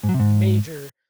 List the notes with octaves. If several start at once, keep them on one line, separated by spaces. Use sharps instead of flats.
G#2
F#3
C3
G#2